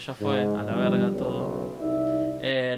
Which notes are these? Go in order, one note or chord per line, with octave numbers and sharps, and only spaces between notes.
G#2
G2 B2 D#3 F3 G3
F#1 B1
C2 D#4 D5 E5